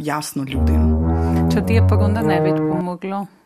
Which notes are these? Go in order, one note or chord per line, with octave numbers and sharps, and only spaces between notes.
D#2
E2
F#2
D#3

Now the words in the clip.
jasno ljudem. Če ti je pa onda največ pomoglo,